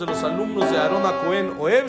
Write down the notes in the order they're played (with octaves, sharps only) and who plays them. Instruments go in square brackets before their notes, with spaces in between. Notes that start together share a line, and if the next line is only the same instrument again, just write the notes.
[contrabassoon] F2 [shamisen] A3 [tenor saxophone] E5
[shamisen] G3 E4 [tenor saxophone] C#4